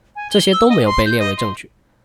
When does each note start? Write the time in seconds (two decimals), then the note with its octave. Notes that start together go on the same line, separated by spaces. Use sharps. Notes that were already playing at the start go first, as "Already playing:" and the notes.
0.16 G#5
0.31 G7
0.53 E6
0.70 D#5
0.86 C6
1.06 G6
1.19 D#5
1.38 C6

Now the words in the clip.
这些都没有被列为证据。